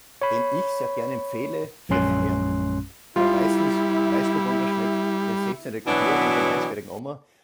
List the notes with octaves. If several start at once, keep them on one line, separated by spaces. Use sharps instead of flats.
C#5 B5
A#1 F#2 G#3 C#4 C6 F#6
G3 E4 F4
B2 E3 F#3 B3 D4 E4